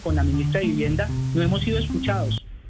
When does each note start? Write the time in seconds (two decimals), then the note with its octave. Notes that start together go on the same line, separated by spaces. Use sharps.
0.09 E2
0.33 D3
0.63 A3
0.84 D#1
1.09 C3
1.45 D1
1.73 D2
1.90 C4
2.07 A2